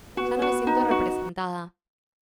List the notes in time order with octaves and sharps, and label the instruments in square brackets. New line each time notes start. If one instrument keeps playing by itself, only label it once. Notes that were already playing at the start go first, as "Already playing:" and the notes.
[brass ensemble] B3 [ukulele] F#4
[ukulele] F#4
D#4
F#4